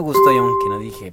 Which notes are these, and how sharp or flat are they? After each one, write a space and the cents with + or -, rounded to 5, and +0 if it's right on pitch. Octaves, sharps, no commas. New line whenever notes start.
G4 +0 C6 +0